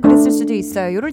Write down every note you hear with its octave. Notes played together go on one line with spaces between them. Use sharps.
A3 D4